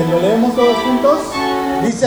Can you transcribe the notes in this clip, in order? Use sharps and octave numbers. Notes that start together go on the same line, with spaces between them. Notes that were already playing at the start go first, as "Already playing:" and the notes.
Already playing: B3 E4 A4
A3 E4 G4 B5 D6
C#4 F#4 A4 A5 C#6